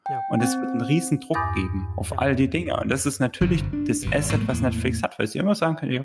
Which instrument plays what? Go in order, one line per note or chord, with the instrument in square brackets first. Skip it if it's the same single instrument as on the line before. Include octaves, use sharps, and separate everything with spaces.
[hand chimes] G5
C4
[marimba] E2 G2 D6 D#6 A6
[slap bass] G1 F#2 C3
D4
G#1 G2 B2
G#2 F#3 A3 A#3
E2 A2 A#3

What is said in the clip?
Ja. Und es wird einen riesen Druck geben auf ja. all die Dinge. Und das ist natürlich das Asset, was Netflix hat, weil sie immer sagen können, ja